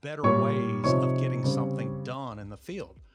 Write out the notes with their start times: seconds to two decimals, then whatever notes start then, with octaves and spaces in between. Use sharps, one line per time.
0.23 A#2 G3 A#3 C#5 C#6
0.84 C3 F3 C4 D#4 C#5 C#6
1.44 C#3 G3 C4